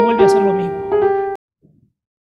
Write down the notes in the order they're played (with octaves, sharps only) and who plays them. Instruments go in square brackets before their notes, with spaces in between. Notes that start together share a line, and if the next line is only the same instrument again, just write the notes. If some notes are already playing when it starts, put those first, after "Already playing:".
Already playing: [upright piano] A#4
G4
G#4
G4